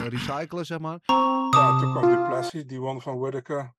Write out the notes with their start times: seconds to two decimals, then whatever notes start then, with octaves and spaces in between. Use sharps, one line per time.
1.09 C4 A#5 C#6
1.53 C3 A5 D6 D#6
2.03 F4